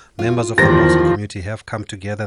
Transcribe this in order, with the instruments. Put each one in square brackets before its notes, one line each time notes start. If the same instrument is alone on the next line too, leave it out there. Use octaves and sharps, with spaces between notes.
[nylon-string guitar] F4
[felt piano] E2 A#6 [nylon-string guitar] D#3 [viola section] F3 [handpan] G4 B4 C5